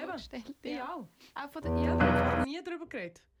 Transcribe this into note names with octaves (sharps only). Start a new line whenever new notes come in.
E2
F1 B1 F#6